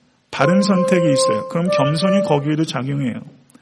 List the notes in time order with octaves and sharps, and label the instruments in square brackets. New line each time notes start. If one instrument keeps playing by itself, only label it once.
[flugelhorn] C5
C5
D5
D5